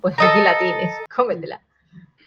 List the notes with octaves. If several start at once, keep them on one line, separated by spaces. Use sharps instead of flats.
A4 D#5 A#5